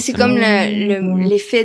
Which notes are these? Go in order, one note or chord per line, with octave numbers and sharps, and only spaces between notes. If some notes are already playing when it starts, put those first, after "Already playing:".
G#3
F#3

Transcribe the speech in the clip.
c'est comme le, le- l'effet